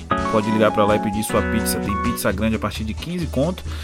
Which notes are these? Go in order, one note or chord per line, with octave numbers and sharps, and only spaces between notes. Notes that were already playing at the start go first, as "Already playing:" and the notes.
F#3 A3 C#4 D#6
C#6
B5
G#5
F#3 B3
C#6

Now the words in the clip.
pode ligar para lá e pedir sua pizza. Tem pizza grande a partir de 15 conto.